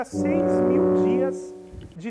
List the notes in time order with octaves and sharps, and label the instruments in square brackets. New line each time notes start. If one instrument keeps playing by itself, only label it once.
[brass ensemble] G2 F#3